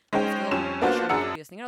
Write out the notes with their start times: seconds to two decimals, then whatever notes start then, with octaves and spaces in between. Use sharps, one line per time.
0.13 G#3 C#4 D#4 C5 G5
0.51 F2 G3 C#4 E7
0.81 A#3 B3 D4 F4 F#4 C5
1.09 F#2 D4 G#4 F#5 E6 C#7